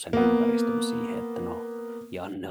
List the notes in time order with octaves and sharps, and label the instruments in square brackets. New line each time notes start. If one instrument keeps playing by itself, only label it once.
[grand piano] A#3 B3